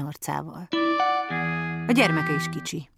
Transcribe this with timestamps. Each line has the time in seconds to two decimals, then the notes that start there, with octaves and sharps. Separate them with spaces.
0.73 E4 D5
1.00 F#5
1.30 E2 G#4
1.98 G4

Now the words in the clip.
arcával. A gyermeke is kicsi,